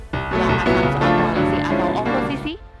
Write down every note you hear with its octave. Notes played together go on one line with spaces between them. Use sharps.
C2
B2 F#3 A3
C2
A#2 F#3 B3 E4
C#3
F3 A3 D4 F4
A1
G2 D3 F#3
D3
F3 G#3 C#4 E4
B2
G3 A#3 D4 F#4
C#2